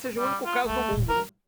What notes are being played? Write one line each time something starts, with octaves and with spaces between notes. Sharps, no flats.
G3
F4
C#2 G#3 A3
D#1 A2
D#3 A3 A#4